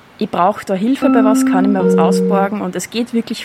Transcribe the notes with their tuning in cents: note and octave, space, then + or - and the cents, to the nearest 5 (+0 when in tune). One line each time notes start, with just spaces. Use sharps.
C4 +10 E6 +10
F#3 +0 A#4 +0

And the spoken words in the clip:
ich brauche da Hilfe bei was, kann ich mir was ausborgen und es geht wirklich